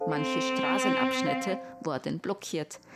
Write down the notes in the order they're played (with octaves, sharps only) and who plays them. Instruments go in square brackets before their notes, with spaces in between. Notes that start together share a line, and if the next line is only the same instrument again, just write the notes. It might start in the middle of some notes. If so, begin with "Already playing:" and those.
Already playing: [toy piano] D4 A4 C5 F5 A5
[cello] C4
[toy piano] C5 F5 C6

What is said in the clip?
Manche Straßenabschnitte wurden blockiert.